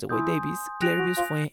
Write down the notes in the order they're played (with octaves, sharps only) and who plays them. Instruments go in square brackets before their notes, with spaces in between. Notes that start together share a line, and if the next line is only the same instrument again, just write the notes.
[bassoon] E4 [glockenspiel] G#5 C6 D#6 G6
[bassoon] G4 [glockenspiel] F#6 A#6 D7 F7
[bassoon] F#4
F4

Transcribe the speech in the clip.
de Wade Davis, Clairvius fue